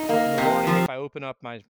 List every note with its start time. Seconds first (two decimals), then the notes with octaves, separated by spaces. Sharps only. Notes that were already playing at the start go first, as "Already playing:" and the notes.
Already playing: D#4
0.09 A#3
0.38 C3
0.67 F3